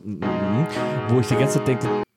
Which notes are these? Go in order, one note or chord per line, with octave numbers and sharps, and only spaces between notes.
B2 G#3 D#4 G#4
B2 G#3 D#4 G#4
B2 G#3 D#4 G#4
B2 G#3 D#4 G#4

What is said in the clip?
mm, mm, mm. wo ich die ganze Zeit denke,